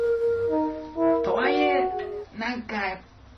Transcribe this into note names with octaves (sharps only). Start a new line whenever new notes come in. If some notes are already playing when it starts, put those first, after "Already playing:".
Already playing: A#4
D#4
E4 A#4
F#4
G#4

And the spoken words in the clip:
とはいえ、なんか、